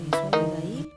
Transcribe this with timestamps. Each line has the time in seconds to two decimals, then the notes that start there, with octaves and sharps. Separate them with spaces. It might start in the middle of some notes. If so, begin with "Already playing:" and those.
Already playing: D3
0.13 E3 E4
0.33 D#3 E3 D#4